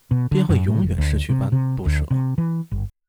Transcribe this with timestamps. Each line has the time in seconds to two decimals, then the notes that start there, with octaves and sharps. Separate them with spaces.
0.11 B2
0.31 D3
0.49 F#2
0.67 A2
0.82 F1
0.98 D2
1.29 C3
1.52 C3
1.86 D2
2.11 C3
2.38 E3
2.71 G1